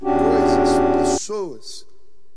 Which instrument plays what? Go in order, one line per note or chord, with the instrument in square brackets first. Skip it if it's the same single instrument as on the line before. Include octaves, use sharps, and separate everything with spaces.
[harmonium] E2 C#4 D4 F#4 G4